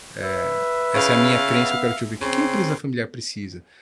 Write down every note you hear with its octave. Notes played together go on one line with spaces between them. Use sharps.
B4 E5
C#3 F5
B3
C#3 C4 C6